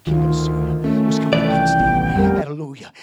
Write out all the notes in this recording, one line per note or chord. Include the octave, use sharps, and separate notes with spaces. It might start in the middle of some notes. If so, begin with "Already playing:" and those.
D2 D#3 F4
A3 C#4
C2 E3 D5
G5
A1 B3
F2 G3 A3 A#4